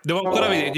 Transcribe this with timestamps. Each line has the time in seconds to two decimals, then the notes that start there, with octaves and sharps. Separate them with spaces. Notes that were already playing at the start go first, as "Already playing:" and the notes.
0.25 F#3
0.30 F2
0.35 G2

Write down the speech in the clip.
devo ancora vedere.